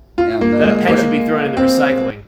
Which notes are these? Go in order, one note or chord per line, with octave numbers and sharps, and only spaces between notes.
F4
A#3
G#3
A#3
C4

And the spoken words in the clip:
and the, That a pen what- should be thrown in the recycling.